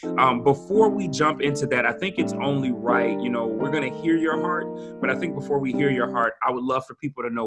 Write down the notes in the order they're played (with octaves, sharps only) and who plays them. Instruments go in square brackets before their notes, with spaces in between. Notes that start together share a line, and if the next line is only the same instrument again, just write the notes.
[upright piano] F3 C4 D#4 A4
C3 G3 C4 D#4
A3 D4 A4
A2 G3 D4
D3 G3 D4 G4 A#4
D#3 A3 D#4 A#4
F3 A#3 D#4 A#4
C3 G3 D4 A4
C3 G3 D4 G4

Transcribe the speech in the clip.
Um, before we jump into that, I think it's only right. You know, we're gonna hear your heart, but I think before we hear your heart, I would love for people to know